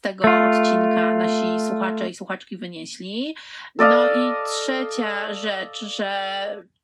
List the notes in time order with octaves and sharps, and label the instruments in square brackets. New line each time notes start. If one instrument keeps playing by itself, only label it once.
[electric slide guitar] A3 F4
[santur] A4 D5 D#5 F5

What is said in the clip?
tego odcinka nasi słuchacze i słuchaczki wynieśli. No i trzecia rzecz, że